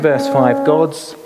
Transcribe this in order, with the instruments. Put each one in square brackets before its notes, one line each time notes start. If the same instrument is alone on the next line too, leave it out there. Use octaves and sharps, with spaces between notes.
[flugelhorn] C#4